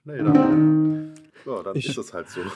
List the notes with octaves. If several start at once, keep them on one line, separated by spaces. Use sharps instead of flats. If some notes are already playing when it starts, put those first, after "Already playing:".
D#3
D3
C4
D#4
D#3